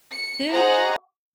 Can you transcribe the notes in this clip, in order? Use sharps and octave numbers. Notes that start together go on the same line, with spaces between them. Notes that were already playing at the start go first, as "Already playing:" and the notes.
C#7
D#4 G#4 C5 F#5 A#5